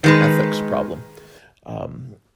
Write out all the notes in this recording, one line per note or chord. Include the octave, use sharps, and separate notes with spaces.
D#3 G#3 B4